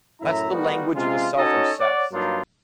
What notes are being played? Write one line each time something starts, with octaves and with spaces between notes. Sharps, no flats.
F#2 A2 E4 E5 A#5
G3 A3 B3 D#4 F4 F#4
C3 G#3 C#4 F4
C#4 D#4 F#4 A4 C#5 D#5
C#5 D5 F#5
G2 F#3 A#3 D4 D#4 F4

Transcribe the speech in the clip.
That's the language of the self obsessed.